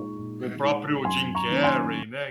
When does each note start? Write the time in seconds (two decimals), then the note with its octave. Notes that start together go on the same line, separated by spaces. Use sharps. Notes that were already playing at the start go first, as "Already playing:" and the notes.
Already playing: A#2 G#3 D#4 C#6
0.18 A#2
0.62 G#3 D#4
1.05 F#2 G#5 C6
1.35 A#5 C#6
1.50 D#3 A#3 C#4
1.63 G#5 C6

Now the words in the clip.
o, o próprio Jim Carrey, né?